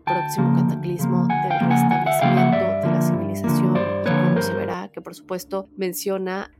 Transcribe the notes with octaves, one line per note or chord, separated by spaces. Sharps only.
D2 G5 A5
C#3 F3 A#3
D2
C#3 F3 A#3
D2 F#5 G#5
F5 G5
C#3 F3 A#3
F#5 G#5
D2 F#5 G#5
E5 F#5
C#3 F3 A#3 F5 G5
E5 F#5
G2 D5 E5
D3 F3 A#3
G2
D3 F3 A#3
G2 C5 D5
D3 F3 A#3 B4 C#5
G2 A#4 C5